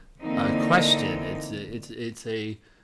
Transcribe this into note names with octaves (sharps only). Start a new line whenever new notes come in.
D3 E3 A#3 C4 D#4